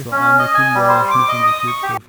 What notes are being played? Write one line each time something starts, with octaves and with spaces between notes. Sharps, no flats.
C#4
D#5
G#5
G3
C5
D6
D#5
D#6
C#6
G4